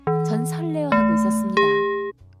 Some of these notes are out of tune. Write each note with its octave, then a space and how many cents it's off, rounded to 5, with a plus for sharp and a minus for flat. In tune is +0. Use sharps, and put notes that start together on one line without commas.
E3 -40
A3 -15
G4 +40